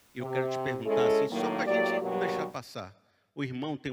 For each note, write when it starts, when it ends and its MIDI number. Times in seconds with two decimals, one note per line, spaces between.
0.20 0.79 48
0.86 1.23 56
0.86 1.23 61
0.86 1.23 64
0.86 1.23 69
1.30 1.62 45
1.30 1.62 51
1.30 1.62 54
1.30 1.62 58
1.65 1.96 45
1.65 1.96 54
1.65 1.96 58
1.65 1.96 67
1.65 1.96 74
2.01 2.45 43
2.01 2.45 47
2.01 2.45 54
2.01 2.45 58
2.01 2.45 66
2.01 2.45 67